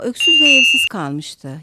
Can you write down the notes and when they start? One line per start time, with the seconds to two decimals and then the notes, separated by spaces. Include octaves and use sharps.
0.20 F7
0.46 E7